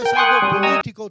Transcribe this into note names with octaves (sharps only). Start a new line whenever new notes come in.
A#4 G5
G5 G#5 C6 C#6 D#6 F#6
G3
D#5 G#5 A#5 C#6 E6 D#7